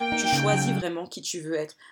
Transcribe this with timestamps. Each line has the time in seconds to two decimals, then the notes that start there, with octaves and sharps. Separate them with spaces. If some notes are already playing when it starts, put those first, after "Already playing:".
Already playing: A#3 G5
0.12 D#4
0.32 C#3
0.53 F#3